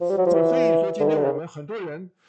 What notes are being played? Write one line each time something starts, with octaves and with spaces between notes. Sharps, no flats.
F3
G3
F#3
F3
E3
D3
D#3
D3
C#3